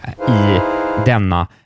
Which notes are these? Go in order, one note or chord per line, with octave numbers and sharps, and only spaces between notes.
D#4 E4 G#4 B4 C5 F5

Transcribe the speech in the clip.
i denna